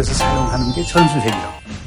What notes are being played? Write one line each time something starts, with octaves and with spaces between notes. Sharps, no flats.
G3 C4 A4
A#3 A#4 A5
D#3 G#3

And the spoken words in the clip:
해서 사용하는 게 전술 핵이라고.